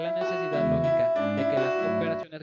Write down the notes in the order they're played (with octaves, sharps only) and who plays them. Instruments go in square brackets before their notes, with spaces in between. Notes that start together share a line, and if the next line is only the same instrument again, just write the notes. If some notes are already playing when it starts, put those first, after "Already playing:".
Already playing: [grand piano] E4
F#4
[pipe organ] E2 C#3 E3 G#3 B3 [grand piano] E4
[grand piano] E4
[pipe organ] G#2 G#3 C#4 [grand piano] D4
[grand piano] E4
F#4
[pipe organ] G#2 F#3 A3 [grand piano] E4